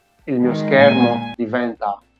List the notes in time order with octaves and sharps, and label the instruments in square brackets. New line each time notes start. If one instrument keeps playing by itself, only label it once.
[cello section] D#3 G#3
[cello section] A#2 [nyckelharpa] G#5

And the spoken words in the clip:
il mio schermo diventa